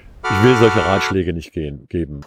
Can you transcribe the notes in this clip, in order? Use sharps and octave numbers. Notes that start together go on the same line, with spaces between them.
F#4 A4 F#5 B5 D6 F6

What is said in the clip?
Ich will solche Ratschläge nicht gehen, geben.